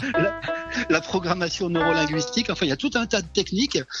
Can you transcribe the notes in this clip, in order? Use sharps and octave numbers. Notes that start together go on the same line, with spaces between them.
E4
E4
E4
D4
B3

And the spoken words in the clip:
Voilà, la, la programmation neurolinguistique. Enfin, il y a tout un tas de techniques